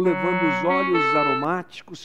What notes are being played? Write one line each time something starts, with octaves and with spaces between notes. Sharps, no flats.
F#3
C#4
A4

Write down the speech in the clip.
levando os óleos aromáticos